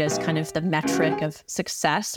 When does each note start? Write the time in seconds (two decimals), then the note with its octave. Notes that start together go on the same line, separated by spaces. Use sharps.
0.06 B1 B2 G4
0.83 C#2 C#3 E3
0.92 F#4
1.02 G4
1.12 G#4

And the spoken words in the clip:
as kind of the metric of success